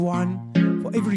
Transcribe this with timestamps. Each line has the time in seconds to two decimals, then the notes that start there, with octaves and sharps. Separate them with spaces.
0.13 A#2
0.55 F3 G#3 C#4
0.97 A#2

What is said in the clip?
one for every